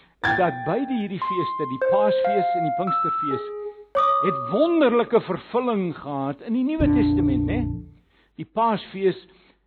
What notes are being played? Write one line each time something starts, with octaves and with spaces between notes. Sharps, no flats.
G5 G#6 A6
C6
C5
F5
E6
G#4
C#5 D6 D#6
A#1 F2 D3 D4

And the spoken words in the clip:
dat beide hierdie feeste, die Paasfees en die Pinksterfees het wonderlike vervulling gehad in die Nuwe Testament, né? Die Paasfees